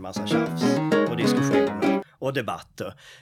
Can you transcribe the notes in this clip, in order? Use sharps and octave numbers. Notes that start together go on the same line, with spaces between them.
G#2
E3 A#3 E4
E2
B2 G#3 C#4
D#3
G#3 D#4 A#4 C#5
E2
C#3 G#3 B3
C#3
G#3 C#4 G#4
G#2
G3 C#4 E4 G4